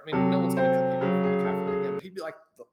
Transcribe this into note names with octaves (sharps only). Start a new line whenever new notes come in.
C3 F#3 A4
C4 C5
C#3 F#3
G#4
A4
G#4